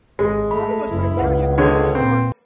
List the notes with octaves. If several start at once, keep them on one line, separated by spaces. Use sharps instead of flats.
G#1 G#3
A3 B5
F#1 E4
C#2 B4 F5 F#5
D3 G#3 C#5
A#2 C4